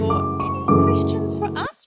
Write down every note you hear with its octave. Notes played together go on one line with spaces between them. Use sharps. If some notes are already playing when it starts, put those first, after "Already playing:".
Already playing: F#2 C#3 E3 A3
D6
C#6
F#2 C#3 E3 A3 D6